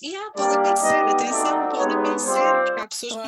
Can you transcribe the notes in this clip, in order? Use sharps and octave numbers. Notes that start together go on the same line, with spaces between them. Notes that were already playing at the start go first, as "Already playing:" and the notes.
G3 A#3 D4 G4 D5
G3 B3 D#4 G4 D#5
A3 C4 D#4 F#4 D5
G#3 B3 D#4 G4 C#5
G3 C4 F4 C5